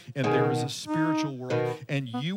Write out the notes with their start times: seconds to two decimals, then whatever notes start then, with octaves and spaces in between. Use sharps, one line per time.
0.24 B2 D#3 G#4
0.87 D#4
1.50 B2 D#3
2.14 B3